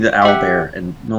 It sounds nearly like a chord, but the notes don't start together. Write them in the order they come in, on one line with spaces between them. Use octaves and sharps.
E5 G4 F#5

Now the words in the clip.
the Owl Bear, and no